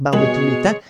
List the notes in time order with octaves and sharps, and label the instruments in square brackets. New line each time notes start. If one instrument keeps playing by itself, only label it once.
[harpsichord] C2 B4 [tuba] B2 [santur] G#3 [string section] G#4 C#5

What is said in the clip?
barde de tous les temps.